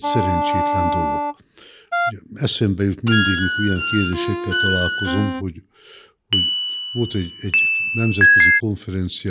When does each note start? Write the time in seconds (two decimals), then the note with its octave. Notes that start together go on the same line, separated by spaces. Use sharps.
0.03 D4
1.92 F5
3.07 F6 G#6
3.40 F#6
3.78 F6
4.15 F4
4.51 F#6
5.06 C4
6.33 F#7
7.54 E7
8.21 G#6
8.40 C7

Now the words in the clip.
szerencsétlen dolog. Ugye eszembe jut mindig, mikor ilyen kérdésekkel találkozom, hogy, hogy volt egy, egy nemzetközi konferencia,